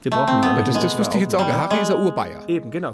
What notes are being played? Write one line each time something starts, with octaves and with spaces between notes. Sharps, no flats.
A3
C4
B3
G#3
G3
G#3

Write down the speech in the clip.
Wir brauchen dich einmal Ja, das das wüsste ich jetzt auch. Aufnahme. Harry ist ein Urbayer. Eben, genau.